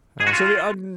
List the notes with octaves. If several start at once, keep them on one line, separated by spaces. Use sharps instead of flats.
G#4
F#4
F4